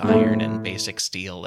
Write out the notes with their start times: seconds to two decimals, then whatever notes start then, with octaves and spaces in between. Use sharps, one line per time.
0.03 G#2
0.08 A3
0.14 A2